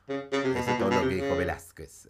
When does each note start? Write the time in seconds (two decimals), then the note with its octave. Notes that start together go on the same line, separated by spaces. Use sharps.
0.09 C#3
0.32 C#3
0.44 C3
0.55 B2
0.67 B2
0.79 A#2
0.90 B2
1.01 C3
1.14 C#3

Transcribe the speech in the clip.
Eso es todo lo que dijo Velázquez.